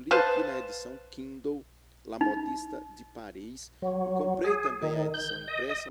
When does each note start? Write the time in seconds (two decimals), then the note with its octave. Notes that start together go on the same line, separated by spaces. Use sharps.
0.11 B4 C5 F5 A5
2.21 D#4
3.82 F#3
4.44 G#4
4.82 D#3
5.14 G6
5.48 D#5
5.69 D#5